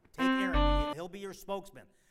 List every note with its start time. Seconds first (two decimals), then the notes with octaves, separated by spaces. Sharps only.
0.19 C4
0.53 F#1 D4